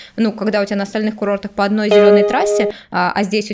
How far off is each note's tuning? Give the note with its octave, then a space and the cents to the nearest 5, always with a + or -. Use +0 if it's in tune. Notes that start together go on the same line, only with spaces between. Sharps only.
G#4 -15 D#5 +0